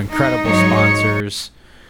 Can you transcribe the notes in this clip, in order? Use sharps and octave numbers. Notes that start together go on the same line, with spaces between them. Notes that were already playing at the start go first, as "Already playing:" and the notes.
D#4
G#2 F#3 D#4 C#5
C#5